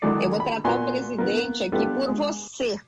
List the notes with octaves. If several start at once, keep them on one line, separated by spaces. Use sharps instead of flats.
D3 D#3 F#3 G#3 E4 D5
B5
A#2 A#3 B3 F#4 G#5 C6
A#3 B3
G3 B3 F4 G4 A4
G#3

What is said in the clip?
eu vou tratar o presidente aqui por você.